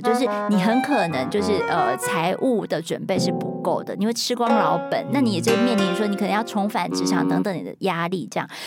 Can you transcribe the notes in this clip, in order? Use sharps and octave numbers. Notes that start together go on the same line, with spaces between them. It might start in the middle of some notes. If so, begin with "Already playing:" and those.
B3
G#3
F#3
G5
G#5
G2
F#2
A#4
F#4
B4
C3 E3 F#3 A3 B3 C4
B3 C#4
G3 C4 G4
F4
F#2